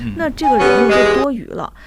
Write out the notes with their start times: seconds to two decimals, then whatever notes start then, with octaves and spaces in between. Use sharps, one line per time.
0.44 G#5
0.59 B3 C#4 G4
0.90 E2 G#3